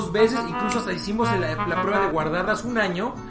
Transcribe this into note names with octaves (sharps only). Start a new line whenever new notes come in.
A#3
A#3
B3
A#3
G#3
F#3
G3